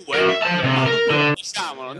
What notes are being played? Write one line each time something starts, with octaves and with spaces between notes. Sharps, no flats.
F#4 A#4
E5
C5 A5
C3
A#4
D3